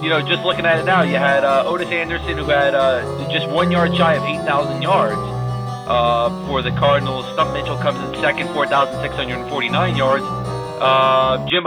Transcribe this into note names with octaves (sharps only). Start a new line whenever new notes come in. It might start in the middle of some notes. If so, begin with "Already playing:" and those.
Already playing: C#3 G4
F#3
A3
C#2 G#4
C3
G4
F3
A4
A3
A2 A#4
F#3 C5
B4
A3
C5
A2
D2
C3
E3
A3
F2 A4
C#3
G#4
E3
G3
F2 G4
C#3 F#4
F#3 G4
A3 F#4
E2 F4
C#3
E4
E3
F4
G#3
B1 G4
B2
G3
B3
D#2
D#3
F#3
D#2
B1
B2
G3
C4
C2 C#4
B2
D4
F#3
C#4
C2
A2 D#4
F3
F4
A3
F4
C4
C2 F4
B2
F#3
A#3
B1 D4
A#2
C#4
G3
D4
B1
G2 D#4
D#3
F#3
A3
C#2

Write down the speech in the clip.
you know, just looking at it now, you had uh, Ottis Anderson, who had uh, just one yard shy of 8,000 yards uh, for the Cardinals. Stump Mitchell comes in second, 4,649 yards. Uh, Jim